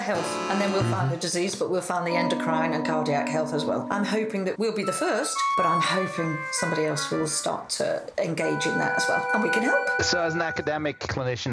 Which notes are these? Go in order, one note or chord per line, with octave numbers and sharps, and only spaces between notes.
F3 F#3 A3 D4 E4 G#4
D#4 F#4 E5
B3 D4 C#5 D#5 A#5 B5
E6
C#6
D5
C5
B4
C#4
D5
B4 G5 F#6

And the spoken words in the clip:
health. And then we'll mm-hmm. find the disease, but we'll find the endocrine and cardiac health as well. I'm hoping that we'll be the first, but I'm hoping somebody else will start to engage in that as well. And we can help. So, as an academic clinician,